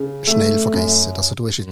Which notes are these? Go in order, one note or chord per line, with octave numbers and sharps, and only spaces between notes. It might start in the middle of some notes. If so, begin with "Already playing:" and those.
Already playing: C#3
A3
F#2